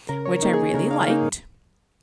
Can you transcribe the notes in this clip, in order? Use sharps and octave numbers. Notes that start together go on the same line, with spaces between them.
C#3 A#4
C#5
A#4
A#3 D#4
G#4
C#3 A#4
F5
A#3 D#4 F5